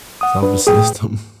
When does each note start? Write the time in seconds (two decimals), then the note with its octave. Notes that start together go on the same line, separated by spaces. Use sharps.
0.21 F#5 D#6
0.42 D4 B4
0.67 A2 G#4 G5 D#6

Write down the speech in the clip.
zelf beslist om,